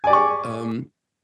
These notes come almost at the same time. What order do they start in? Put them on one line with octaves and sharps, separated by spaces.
G#5 D5 G4 C#6 G#4